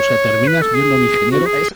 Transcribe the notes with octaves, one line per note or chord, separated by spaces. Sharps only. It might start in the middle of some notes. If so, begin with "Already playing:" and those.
Already playing: C#5
B4
A4
G#4
F#4
G#4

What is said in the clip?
O sea, terminas yendo a un ingeniero